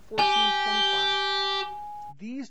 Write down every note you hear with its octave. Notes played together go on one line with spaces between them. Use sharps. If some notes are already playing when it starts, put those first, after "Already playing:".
G4 G#5